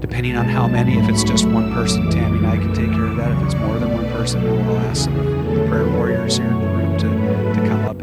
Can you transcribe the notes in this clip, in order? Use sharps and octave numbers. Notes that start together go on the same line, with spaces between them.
B2 G#3 A5
G#2 F#3 A3 B5
C#6
A2 F#3 A3 E6
D6
F#2 E3 G#3
F#2 E3 A3 E6
D6
E2 C#3 F#3 C#6
D5
B2 A3 D5
B4
B2 F#3 A3 A4
E2 C#3 E3 G#4
E2 D3 F#3 A3 A4
B4
B2 F#3 A3 C#5
C#5
F#2 E3 A3
G#2 F#3 A3 B4
A4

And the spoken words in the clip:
depending on how many, if it's just one person, Tammy and I can take care of that. If it's more than one person, I'll, I'll ask some of the prayer warriors here in the room to, to come up